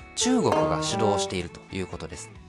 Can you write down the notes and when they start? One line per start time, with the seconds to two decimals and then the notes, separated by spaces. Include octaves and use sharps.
0.22 A4
0.52 D#3 D#4
0.90 G3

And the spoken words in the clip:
中国が主導しているということです。